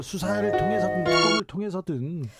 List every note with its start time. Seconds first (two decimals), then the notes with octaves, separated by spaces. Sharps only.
0.24 G#2 D#5
0.53 F#4
1.06 E3 F4 C#6 F6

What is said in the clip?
수사를 통해서든 특검을 통해서든.